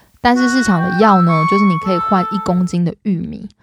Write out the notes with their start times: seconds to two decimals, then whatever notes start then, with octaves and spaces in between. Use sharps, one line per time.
0.36 F#4
0.79 G5
1.01 E6
1.29 C#6
1.84 A4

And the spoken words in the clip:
但是市场的药呢，就是你可以换一公斤的玉米。